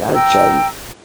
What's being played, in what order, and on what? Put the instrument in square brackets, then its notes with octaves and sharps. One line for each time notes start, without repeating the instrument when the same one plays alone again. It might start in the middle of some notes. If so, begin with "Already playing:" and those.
[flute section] G5 A#5 E6